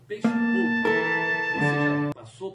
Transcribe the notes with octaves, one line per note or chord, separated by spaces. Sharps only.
A#3 A5
E3 A4 A#4
D3